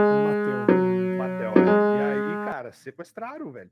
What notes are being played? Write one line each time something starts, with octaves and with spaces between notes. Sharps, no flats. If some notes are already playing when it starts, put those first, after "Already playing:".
Already playing: G#3
F#3
F#3
G#3